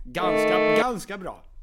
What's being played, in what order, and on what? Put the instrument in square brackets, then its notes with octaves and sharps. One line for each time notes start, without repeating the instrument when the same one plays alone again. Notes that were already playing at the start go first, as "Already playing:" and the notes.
[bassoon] D#3 [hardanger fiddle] A3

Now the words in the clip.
Ganska, ganska bra.